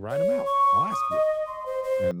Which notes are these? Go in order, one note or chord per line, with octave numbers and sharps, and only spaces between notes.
C#5
C#6
D#6
D#5
C6
C5
C5